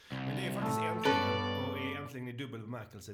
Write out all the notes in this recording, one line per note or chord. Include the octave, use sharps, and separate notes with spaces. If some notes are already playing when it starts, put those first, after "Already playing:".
C2
A2 A3
G2 B3 C#4 A4 B4 D5